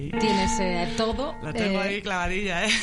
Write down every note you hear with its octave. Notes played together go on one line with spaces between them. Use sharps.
A#3 A4